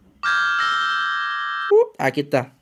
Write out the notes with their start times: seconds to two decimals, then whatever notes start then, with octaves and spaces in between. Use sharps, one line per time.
0.23 D6 F6 G6 G#6
0.59 E6 A#6 G7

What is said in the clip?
Uh, aquí está.